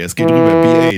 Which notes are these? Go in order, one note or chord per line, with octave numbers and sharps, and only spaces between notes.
E3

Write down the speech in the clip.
es geht rüber. BA,